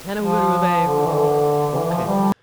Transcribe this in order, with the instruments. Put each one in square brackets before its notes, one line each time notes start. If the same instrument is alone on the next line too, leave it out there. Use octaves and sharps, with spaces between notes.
[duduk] F3
D3
E3
D3
E3
E3
F3
G3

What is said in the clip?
Han er hurtigt ude bagefter. Okay.